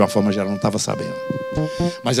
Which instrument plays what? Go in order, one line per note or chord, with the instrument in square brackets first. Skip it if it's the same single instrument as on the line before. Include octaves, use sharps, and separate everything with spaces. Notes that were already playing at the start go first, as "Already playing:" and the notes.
Already playing: [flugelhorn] D5
C5
[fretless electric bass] D#3
F3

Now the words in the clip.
uma forma geral, não estava sabendo. Mas